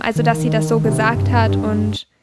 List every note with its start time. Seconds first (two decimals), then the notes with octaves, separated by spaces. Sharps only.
0.16 D#3
0.84 C3
1.16 G2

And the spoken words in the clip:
Also, dass sie das so gesagt hat und